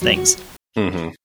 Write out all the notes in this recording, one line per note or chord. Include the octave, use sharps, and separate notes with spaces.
F#3
G4
F#4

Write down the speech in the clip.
things. hmm